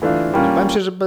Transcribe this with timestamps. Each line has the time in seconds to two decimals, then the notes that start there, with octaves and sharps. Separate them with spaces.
0.02 E3 A3 D4 F4
0.34 G3 A#3 C#4 F4